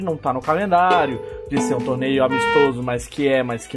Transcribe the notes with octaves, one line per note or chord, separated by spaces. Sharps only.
G#4 A4 B4
G#3 B3 A4
A#4